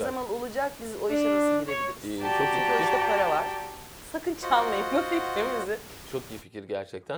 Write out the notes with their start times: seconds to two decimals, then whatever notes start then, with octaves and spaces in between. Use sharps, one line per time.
1.10 D4
1.68 C#5
2.21 F#4 G4 D5 G5 A5 A#5
4.42 F4 F#4 C5 D#5 F#5